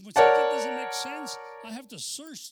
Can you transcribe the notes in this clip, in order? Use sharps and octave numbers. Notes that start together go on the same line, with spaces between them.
A#4 C#5 D5 F#5 A5